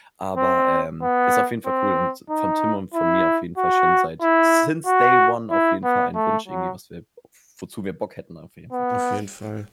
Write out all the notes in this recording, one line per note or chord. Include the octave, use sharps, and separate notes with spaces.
C4
B3
C4
D#4
E4
F#4
E4
F#4
E4
B3
A3
F#3
B3